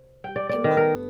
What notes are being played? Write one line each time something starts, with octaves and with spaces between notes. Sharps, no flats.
G5
D5
D5
D#3
A#4